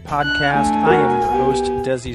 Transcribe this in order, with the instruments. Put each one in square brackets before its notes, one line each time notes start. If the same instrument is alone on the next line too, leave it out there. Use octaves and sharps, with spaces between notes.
[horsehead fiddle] D4 [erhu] F#6
[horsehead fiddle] A3 D4 [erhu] G#5
[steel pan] F#4 A#4
[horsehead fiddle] B3 G4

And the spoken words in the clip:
Podcast. I am your host, Desi